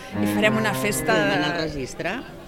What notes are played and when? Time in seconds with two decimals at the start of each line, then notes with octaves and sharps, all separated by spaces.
0.14 G#2
0.44 C3
0.86 D#3